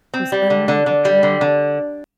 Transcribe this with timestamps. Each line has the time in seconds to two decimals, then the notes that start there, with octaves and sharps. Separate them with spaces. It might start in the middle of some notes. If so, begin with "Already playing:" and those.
0.14 C4
0.32 G3
0.50 D3
0.68 D3
0.86 D3
1.05 G3
1.23 D3
1.41 D3